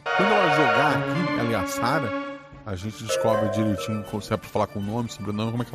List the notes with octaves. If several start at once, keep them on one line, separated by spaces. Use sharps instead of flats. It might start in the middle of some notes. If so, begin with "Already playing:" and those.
A#4 C#5 D#5 F5 F#5
C#3
D4 C6
C#4
F4 A#4 C5 D#5
C#5 D5 E5 F#5 C6
A#4